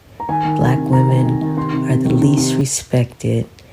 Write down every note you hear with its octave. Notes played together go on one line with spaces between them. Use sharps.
A#5
D#3 G#5
D#3
D#3
C3
D#3 A#5
D#3
D#3
D#3
C3 C6
C3
C3
D#3
C3
C3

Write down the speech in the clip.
black women are the least respected,